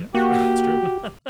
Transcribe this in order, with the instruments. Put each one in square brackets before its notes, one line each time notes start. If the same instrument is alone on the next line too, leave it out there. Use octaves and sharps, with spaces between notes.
[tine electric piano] A#3 [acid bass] F#4 [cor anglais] G4